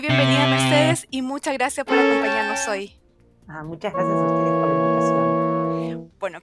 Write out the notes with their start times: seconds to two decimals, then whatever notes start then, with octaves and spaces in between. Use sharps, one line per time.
0.09 C3
1.89 C#4 A4 A#4
2.23 G5 A5
3.95 E3 A#3 C#5